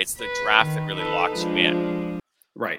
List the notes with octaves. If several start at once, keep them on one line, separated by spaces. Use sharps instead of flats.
B4
D#3
D#4 A4 B4
F3 G#3 D4